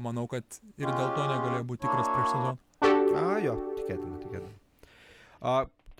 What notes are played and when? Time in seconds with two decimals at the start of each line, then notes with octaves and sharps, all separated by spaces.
0.82 G#3 C#4 F4 G4
1.82 A#3 D4 E4 F#4 C#5
2.82 D4 F#4 G4 A4